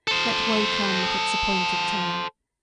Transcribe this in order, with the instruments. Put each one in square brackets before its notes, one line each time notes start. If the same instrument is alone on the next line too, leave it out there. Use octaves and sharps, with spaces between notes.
[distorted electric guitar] A4 C5